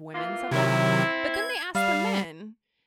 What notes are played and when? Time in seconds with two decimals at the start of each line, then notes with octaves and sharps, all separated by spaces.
0.14 E3 A#3 F4
0.51 C3 D#3 F#3 C4 E4
1.34 G#6
1.75 G3 F5